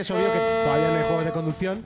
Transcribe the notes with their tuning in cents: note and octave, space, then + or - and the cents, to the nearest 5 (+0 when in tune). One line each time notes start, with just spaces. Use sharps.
A3 +40